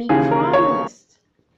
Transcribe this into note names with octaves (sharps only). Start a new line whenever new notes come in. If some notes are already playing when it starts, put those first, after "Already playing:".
D#2 C#3 E3 G#4
A#4
C#5